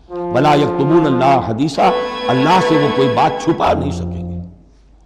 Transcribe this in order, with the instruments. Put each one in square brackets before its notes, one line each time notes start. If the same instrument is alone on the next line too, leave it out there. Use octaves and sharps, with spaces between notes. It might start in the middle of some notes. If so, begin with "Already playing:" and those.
[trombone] F3
[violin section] A3 B3 B4 G#6
[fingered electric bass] F2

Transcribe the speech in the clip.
بلا یکتمون اللہ حدیثہ اللہ سے وہ کوئی بات چھپا نہیں سکیں گے۔